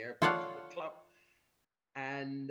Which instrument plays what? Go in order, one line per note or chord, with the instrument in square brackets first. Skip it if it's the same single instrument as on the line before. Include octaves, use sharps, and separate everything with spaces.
[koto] F4 A4 C#5 D5 F5 F#5